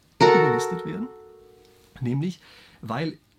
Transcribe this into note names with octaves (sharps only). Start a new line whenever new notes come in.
F#4 A4 A#4